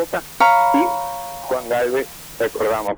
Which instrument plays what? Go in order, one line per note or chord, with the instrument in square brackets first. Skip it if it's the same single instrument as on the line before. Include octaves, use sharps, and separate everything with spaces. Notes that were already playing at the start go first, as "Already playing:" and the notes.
[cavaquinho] C#5 F5 A#5 B5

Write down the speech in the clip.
Boca, y Juan Galvez, recordamos